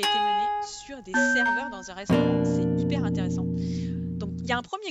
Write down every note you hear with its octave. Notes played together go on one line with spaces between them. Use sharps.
G#4
B3 C#5 G6
A#5
F2 B2 A#3 D4